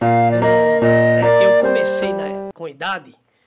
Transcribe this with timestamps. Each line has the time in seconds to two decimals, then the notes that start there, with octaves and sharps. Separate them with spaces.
0.01 A#2 F5
0.31 D5
0.42 A#3 D#5
0.82 A#2 D#5
1.22 A#3 D5
1.63 G3 C5
2.02 G3